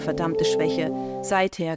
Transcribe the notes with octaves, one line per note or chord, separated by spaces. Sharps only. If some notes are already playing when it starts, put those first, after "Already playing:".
Already playing: F2 D3 A3 C4
C3 G3 C4 A4
G4